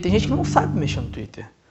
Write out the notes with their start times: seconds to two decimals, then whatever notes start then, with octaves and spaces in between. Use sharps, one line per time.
0.08 D2 G2